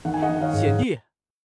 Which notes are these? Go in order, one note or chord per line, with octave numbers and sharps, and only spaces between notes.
D#3 F#5
G#5
D#5 F#5
D#3
C#5 F5
G#2